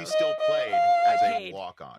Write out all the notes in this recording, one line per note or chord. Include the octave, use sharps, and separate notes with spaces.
D#5
D#5
F5